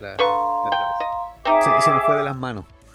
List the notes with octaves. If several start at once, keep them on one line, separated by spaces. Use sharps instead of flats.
D3 B4 F5 A#5 C6 C#6
G5
D#5
C4 D#4 G#4 E5 G5 D6
G5 E6